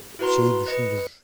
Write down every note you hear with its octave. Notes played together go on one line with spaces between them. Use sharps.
E4 F#4 B4 A#5 C6
B4 D#5 C#7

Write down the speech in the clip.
şeyi düşündür.